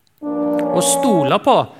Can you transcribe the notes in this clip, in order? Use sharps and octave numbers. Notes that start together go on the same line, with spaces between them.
G2 F3 A#3 D4
C#4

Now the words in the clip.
og stole på